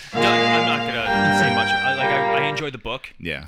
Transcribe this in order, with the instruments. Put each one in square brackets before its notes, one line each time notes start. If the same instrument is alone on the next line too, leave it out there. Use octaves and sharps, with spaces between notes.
[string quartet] A#2 G#3 F5
G2 G3 A#3 G5
A#2 G3 A#3